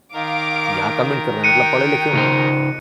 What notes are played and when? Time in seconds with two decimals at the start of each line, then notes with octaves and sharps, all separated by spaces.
0.14 D#3 A#4 F5 D6
1.44 G5 F#6 C#7 D#7
2.13 C#3 D#4 C5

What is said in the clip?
यहाँ कमेंट कर रहे हैं मतलब पढ़े लिखे होंगे